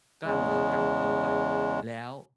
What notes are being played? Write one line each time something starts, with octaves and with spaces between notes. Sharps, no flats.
E2 C#3 G#3